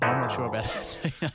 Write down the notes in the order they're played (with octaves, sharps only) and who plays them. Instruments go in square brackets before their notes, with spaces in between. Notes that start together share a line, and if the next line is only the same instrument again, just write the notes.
[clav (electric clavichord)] D3 E3 F3 B3 D#4 E4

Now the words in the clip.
I'm not sure about that.